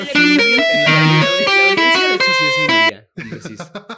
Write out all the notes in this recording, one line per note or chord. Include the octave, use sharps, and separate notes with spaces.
D4
A#4
E5
D#3
C#5
G4
E4
F#4
C5
E4